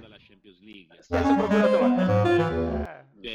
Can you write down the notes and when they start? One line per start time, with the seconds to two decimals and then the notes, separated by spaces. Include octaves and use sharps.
1.12 F2
1.24 C#4
1.36 G3
1.49 G#3
1.63 C5
1.80 B3
1.96 F#3
2.08 G#2
2.24 F4
2.38 E3
2.50 E2
2.67 D2